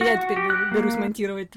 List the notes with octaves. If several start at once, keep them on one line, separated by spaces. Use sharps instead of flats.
F#4
G4
F#6
A#3